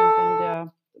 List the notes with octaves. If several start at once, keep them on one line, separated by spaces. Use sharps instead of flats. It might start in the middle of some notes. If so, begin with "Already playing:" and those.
Already playing: A4